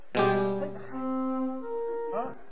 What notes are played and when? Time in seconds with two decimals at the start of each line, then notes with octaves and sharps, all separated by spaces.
0.15 B2 G3 G#3 G4
0.92 C4
1.61 A#4